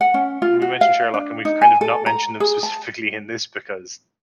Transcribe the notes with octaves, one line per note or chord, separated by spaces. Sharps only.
F#5
C#4
F4
F#4
F5
D4
D#4
G#5
A4
A#5
G#4
A5